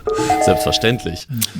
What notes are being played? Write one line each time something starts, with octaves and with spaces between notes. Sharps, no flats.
A4
D#4
F#5
D#5